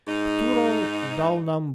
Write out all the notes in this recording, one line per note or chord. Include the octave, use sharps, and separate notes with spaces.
G#2 D#4